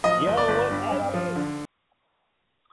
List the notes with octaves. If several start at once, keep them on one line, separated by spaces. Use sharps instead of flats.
F3 D#5
G1
D5
G1
G2
G2
F3
D3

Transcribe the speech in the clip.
Yo, what's How y'all- happening?